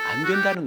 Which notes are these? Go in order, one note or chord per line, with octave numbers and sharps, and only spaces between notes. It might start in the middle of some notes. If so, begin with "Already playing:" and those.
Already playing: A4
F#4
G4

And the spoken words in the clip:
안 된다는